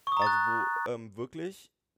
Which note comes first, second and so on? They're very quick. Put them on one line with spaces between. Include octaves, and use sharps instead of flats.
C#6 D#6 A#5 A6 F#6